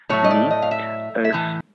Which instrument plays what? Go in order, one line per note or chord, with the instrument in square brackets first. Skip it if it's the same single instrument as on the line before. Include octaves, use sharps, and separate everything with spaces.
[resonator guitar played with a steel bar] A2 F#3 A3 C#5
D#5
D5
D#5
F5
E5
E5
A2 E3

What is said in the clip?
nie, is